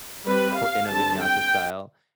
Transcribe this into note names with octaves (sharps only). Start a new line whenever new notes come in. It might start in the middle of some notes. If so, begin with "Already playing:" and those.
G3 C4 B4
F5
D3 G3 C4 A5
G5